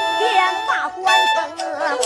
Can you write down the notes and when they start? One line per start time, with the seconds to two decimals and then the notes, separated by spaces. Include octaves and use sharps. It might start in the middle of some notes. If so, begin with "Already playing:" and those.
Already playing: A5
1.07 A5